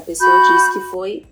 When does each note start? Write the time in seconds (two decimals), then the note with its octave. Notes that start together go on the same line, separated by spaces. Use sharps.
0.21 F#4 B5 G6